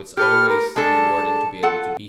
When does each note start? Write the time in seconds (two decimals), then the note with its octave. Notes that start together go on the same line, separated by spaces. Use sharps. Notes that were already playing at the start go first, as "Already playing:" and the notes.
0.17 G4 A4 B4 F6
0.49 A#4
0.76 G#3 D4 A4 A5
1.63 F4 A4 F#5